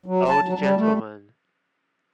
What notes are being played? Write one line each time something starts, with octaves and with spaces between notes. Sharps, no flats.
F#3
A5
F#3
G3
A3